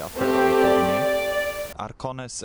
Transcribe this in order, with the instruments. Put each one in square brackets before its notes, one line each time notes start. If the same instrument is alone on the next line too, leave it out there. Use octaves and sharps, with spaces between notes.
[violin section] A3 C4 G4
D5
D5